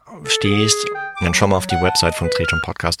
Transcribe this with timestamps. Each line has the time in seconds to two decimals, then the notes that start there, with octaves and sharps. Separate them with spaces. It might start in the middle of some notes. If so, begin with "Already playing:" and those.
0.24 A4
0.45 G#4
0.95 G5
1.16 D6
1.30 F#3
1.70 F#5
1.85 A5
2.07 D#5
2.23 B4
2.44 F6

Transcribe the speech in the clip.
stehst, dann schau mal auf die Website von Treton Podcast.